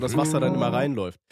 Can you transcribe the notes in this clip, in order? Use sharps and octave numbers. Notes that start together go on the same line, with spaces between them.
D#3
F#3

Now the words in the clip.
das Wasser dann immer reinläuft.